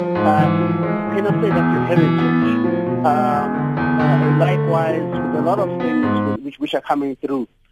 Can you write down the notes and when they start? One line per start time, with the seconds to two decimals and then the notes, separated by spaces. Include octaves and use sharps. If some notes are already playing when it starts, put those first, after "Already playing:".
Already playing: F3
0.15 G#2
0.38 E3
0.60 F3
0.83 G#3
1.05 A2
1.29 E3
1.51 E2
1.73 B2
1.96 E3
2.18 B3
2.41 A2
2.64 F3
2.86 B2
3.09 G#3
3.31 E2
3.54 D3
3.77 E2
3.99 D3
4.22 D3
4.45 A3
4.67 C3
4.89 F3
5.12 E2
5.35 C3
5.57 F3
5.80 B3
6.03 G#2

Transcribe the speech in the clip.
Uh, you cannot say that's your heritage. Um, uh, likewise, with a lot of things with, which, which are coming through,